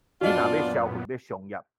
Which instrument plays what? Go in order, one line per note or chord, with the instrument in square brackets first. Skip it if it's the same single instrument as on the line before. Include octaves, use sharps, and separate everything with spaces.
[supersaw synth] F#2 A#2 B3 [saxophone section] D4 F4 [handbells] F#4 D#5 [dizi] D5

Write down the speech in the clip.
你哪边消费要商业，